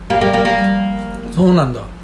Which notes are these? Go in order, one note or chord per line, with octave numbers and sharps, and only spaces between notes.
G3 A#3
G3 A#3
G3 A#3
G3 A#3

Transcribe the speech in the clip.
そうなんだ。